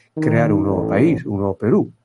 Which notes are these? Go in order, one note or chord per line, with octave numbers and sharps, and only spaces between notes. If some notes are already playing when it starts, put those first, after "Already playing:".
D#3
A1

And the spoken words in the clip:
crear un nuevo país, un nuevo Perú.